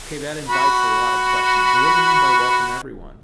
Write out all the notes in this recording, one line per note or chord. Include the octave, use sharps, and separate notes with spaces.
F#4 B5